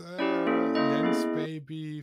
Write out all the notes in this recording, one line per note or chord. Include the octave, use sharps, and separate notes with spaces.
C#4 E4 G4 D5
A#3 C#4 E4 A4
A#3 C#4 E4 A4 D#5
B3 E4 G#4